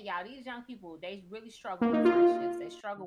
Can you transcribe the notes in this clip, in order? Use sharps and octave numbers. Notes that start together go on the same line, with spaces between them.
A#3
D#4
F4